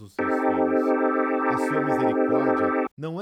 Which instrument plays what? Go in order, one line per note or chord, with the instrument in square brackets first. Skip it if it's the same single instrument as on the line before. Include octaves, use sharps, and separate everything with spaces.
[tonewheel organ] C4 D#4 G4 A4